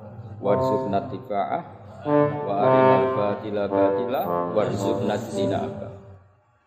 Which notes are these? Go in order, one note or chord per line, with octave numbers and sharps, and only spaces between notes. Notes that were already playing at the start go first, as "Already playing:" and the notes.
C3
D3
C3
G2
F2
G2
G3